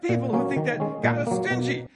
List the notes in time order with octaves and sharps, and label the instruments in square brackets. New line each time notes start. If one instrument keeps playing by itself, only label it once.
[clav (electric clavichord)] A#2
F#3 A#3 C#4
D#3
G#3 C#4
A#2
F#3 A#3
B2